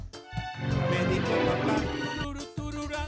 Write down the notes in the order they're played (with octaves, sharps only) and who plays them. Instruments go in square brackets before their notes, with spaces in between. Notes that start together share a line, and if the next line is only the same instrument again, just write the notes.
[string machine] F#5 A5
F#2 A#2 C#3 C5
B3 D4 E4 F#4 G4 B4
D4 D#4 G#4
A#5 F#6